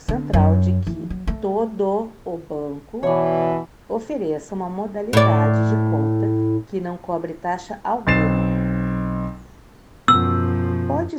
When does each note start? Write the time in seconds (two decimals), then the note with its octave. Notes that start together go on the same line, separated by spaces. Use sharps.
0.08 D3
0.33 F#2
0.87 E3
1.10 F#3
1.27 A3
3.03 B2 E3 C#5 D5
5.13 A2 D5
8.07 B1 C4 A6 C7 E7
10.08 F#2 B2 F3 B3 E6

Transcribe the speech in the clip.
Central de que todo o banco ofereça uma modalidade de conta que não cobre taxa alguma. Pode